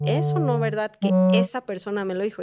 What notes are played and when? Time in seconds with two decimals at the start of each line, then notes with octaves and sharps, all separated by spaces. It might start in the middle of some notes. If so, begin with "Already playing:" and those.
Already playing: D3
1.03 G3
1.06 F#3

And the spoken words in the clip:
eso no, ¿verdad? Que esa persona me lo dijo.